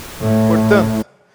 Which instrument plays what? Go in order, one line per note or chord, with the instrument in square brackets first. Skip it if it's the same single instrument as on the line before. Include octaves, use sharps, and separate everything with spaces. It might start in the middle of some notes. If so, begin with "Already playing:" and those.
[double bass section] A2